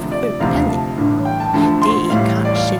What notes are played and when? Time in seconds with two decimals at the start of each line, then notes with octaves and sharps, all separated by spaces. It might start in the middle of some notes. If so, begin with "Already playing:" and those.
Already playing: D2 C3 F3
0.12 D5
0.40 D2 C3 F3 F5
0.55 F5
0.69 A5
0.97 A1 G2 D3
1.25 G5
1.40 A5
1.54 D2 D3 F3 A5
1.82 C6
2.10 A1 A2 G3 F5
2.45 D5
2.55 F5